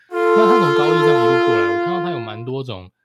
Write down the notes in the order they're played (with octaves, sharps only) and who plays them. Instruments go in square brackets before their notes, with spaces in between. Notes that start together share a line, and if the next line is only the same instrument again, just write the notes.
[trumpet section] F4 [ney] A4